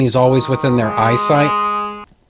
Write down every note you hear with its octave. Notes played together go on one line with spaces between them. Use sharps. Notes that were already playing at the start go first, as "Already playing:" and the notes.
D#3
G#3
G#3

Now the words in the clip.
He's always within their eyesight.